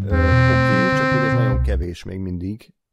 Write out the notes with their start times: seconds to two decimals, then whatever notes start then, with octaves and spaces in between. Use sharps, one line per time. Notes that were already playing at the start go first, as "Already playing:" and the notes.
Already playing: G2
0.11 E2 C4
0.32 B2
0.52 A3
0.72 F#3
0.92 D3
1.11 D3
1.32 B2
1.52 C2